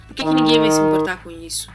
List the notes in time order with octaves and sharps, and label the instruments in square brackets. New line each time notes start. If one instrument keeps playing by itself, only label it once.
[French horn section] D#3